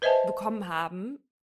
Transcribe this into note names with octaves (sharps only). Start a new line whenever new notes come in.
B4 C5 D#5 E5 G#5 A5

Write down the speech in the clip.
bekommen haben.